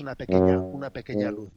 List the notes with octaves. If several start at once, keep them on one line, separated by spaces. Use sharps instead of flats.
F#2
G#2